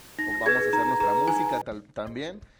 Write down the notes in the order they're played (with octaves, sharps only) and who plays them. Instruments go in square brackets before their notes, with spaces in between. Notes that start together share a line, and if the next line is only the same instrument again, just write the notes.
[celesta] D#4 A#6
G#4 B4 G#6
D#4 A#5
G#4 B4 A#5
D#4 G#5